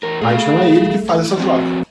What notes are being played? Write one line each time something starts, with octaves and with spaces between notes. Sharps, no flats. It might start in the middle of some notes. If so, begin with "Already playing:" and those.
E2 A#4
A3 G#4 F5
F3 C4 F#4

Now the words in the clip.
Mas não é ele que faz essa troca.